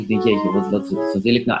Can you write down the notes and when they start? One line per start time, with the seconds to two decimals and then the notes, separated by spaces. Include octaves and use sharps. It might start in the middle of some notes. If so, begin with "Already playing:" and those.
0.10 F#4 A4
0.31 D#4 A#5 C6
0.51 F#4 A4
0.71 C#4
0.92 E4 G#4 C#5